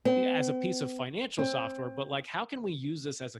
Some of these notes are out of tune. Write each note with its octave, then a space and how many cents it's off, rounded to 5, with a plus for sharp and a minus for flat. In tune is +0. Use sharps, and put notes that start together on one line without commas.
C4 -45
C4 +20